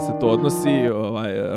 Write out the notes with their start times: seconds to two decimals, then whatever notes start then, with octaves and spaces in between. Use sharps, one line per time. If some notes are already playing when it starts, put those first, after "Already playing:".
Already playing: D#3 D4
0.25 F3
0.65 D#4